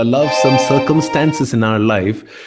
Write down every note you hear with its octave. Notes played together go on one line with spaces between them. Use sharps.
C5 D#5 G5 A5
A#4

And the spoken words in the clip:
allow some circumstances in our life